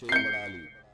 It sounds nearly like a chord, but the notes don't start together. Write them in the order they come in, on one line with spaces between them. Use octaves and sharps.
C7 G6 C#7